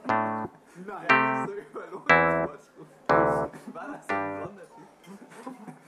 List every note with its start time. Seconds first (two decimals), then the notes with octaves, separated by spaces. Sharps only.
0.09 A2 A3 D4
1.09 C3 A3 C4 G4
2.09 E2 E3 C4 E4
3.09 D2 C3 E3
4.09 G2 G3 D4 G4